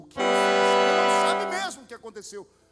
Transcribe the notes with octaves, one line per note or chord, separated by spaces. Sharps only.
G3 B3 C#4 B4 E5